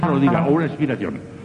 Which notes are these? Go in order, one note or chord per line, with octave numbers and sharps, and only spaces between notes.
F3
F3
E3